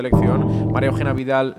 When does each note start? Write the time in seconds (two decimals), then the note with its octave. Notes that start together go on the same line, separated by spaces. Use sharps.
0.12 F1 A2 D#3 G3